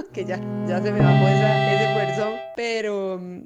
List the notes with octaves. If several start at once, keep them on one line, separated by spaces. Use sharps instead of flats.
B2 G#3
C#3 G4 E5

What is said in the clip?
que ya, ya se me bajó esa, ese fuerzón. Pero,